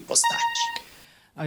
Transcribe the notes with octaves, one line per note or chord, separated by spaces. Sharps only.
A#5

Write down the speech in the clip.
postaci. A